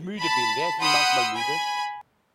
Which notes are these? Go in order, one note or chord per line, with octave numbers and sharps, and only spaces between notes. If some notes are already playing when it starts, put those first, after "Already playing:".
A5 B5
F#5 B5 C6 D#6 E6 G6
G#5 B5